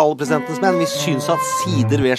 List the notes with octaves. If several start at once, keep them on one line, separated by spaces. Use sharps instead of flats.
B3
C#5
D3
C5
A2